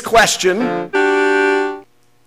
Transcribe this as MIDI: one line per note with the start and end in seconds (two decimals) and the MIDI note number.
0.60 0.82 50
0.60 0.82 53
0.94 1.79 62
0.94 1.79 66
0.94 1.79 67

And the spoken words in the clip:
question